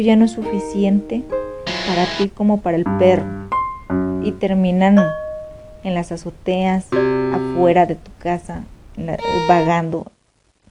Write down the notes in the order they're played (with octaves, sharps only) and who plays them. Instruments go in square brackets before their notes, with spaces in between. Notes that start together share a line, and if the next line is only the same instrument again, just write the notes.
[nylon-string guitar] F4
D#4 G4 A#4
[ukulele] G#4 C5
[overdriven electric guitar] E3 G#3 [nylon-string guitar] F#3 F4
[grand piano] G2
C6
F#2
[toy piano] D#5 C#6
[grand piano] C3 [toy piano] F#4 D5
[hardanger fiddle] A#4